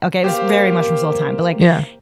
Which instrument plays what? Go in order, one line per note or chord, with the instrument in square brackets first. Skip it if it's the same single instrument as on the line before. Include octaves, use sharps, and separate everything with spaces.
[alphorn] A#3 [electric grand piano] G4 C5 F5